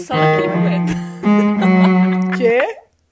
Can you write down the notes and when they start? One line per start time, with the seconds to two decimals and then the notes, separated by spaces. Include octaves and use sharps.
0.13 D#3
0.50 F3
1.23 G#3
1.59 F#3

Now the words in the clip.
Só naquele olha... momento. Quê?